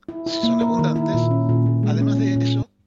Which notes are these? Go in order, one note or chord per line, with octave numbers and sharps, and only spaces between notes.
E4
E4
A#3
A#4
D#3
E4
A#2
C#4
A#2
A#2
G#3
C#4
C#4
A#2